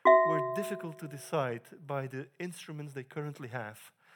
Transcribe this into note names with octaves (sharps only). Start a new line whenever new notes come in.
F#4 E5